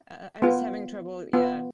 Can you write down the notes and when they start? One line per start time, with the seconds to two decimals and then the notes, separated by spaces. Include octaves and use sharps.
0.42 B3 F4
1.33 B3 F4